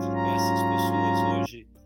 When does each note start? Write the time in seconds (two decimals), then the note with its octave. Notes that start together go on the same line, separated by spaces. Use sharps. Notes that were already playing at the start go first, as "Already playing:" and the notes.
Already playing: G#2 F#3 C#4 F4
0.15 A#5
0.91 A#5